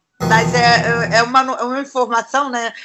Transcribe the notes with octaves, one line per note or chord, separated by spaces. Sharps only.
E2 B2 D#3 F3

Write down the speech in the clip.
Mas é, é, é uma, é uma informação, né?